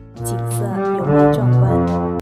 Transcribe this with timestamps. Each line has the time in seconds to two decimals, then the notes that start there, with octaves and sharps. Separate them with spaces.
0.16 A#2
0.74 G3
1.06 D3
1.39 B2
1.69 F2